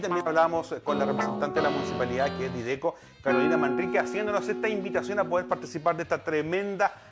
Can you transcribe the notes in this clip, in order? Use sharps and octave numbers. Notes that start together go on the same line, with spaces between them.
F3 C4
G#2 D3 F#4 D#6
A#2 F#4 A4 E5
A1 F2 F#3 G3 D#5 E5
G4 D5 F5 G5
B3 F#4 G#5 F6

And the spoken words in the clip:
También hablamos con la representante de la municipalidad, que es Dideco, Carolina Manrique, haciéndonos esta invitación a poder participar de esta tremenda